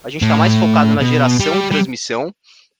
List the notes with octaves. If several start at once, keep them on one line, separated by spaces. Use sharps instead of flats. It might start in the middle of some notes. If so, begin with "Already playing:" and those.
A2
B2
G3
G3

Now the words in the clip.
A gente está mais focado na geração e transmissão.